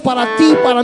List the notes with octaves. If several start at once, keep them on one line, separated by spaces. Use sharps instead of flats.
A3
E3 G3 B3